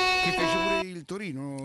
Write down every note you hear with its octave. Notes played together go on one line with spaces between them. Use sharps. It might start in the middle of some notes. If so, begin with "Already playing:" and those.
Already playing: F#4
E4